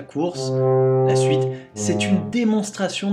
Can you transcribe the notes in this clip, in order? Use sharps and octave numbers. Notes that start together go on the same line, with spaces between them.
C3
G#2